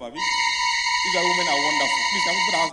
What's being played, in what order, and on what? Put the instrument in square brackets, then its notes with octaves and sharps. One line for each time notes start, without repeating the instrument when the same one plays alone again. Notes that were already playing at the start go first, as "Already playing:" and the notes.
[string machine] A#5 B5 C7 C#7